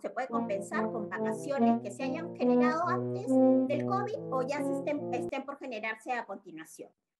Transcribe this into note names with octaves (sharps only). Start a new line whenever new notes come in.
A#2 F3 A#3
A#2 F3 A3
C3 E3 A3
B2 A#3
A#2 F3 C4
A2 E3 B3
B2
B2 C4
B2
A2
E3
C3 F3 C#4
A#2 F3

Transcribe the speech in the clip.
Se puede compensar con vacaciones que se hayan generado antes del COVID o ya se estén, estén por generarse a continuación.